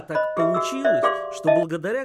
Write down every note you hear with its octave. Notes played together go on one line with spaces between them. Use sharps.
C5 D#5 B5
G4 G#4 B4 E5
F#4 G#4 E6
C5 D5 E5
G4 G#4 D5 F5 C6 D6
E4 D#5 E5 A5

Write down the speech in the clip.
так получилось, что благодаря,